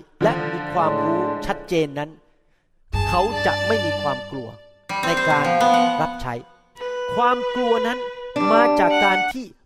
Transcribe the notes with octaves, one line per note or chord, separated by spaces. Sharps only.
D3 F3
A2 G#3 D4
G2 G#4 A5
D5 A5 A6
G3
C4
C5
B2
F3
B3
F#5
B4
G3 D4
F#5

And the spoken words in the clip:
และมีความรู้ชัดเจนนั้นเขาจะไม่มีความกลัวในการรับใช้ความกลัวนั้นมาจากการที่